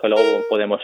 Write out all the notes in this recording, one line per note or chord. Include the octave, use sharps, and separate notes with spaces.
A#4